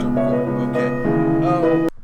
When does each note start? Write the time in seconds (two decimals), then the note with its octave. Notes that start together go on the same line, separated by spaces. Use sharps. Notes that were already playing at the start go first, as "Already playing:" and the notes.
Already playing: C#2 B2
0.16 C#5 E5
0.32 B4 D#5
0.46 C#2 B2
0.75 B4 D#5
1.04 D#2 C#3 E3
1.63 E3 B4 D#5